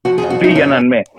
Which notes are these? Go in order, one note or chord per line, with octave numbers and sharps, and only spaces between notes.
F3 F#4
G#4
F2
F#4
F2 D#4
D#4
F#2 C#4